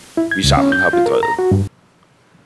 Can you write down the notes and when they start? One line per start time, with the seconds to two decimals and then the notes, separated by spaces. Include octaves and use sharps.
0.17 E4
0.31 G#6
0.44 C#2
0.57 C#4
0.72 G6
0.93 F4
1.06 A#4
1.23 A#5
1.39 F#4
1.51 G2